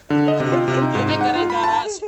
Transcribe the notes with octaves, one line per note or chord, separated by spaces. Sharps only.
D3
D#5
C3
F4
C3
D#4
G#2
D#4
F#5
F4
B5
A5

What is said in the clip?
itu teh gara-gara